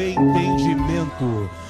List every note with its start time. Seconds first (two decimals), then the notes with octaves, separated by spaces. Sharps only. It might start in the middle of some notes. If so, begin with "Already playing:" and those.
0.17 C#3 A5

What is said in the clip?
entendimento.